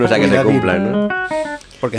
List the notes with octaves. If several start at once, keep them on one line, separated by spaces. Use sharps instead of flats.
F#3
G3
C#5
G#4
G3
G#3
F#4
D#4
D4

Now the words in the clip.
no sea que se cumplan, ¿no? De Porque